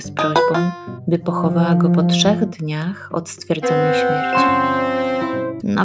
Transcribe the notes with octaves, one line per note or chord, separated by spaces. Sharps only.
D#4
B4
F4
F3
B3 C4 F#5
F3 C#4 C6 E7
E4 C5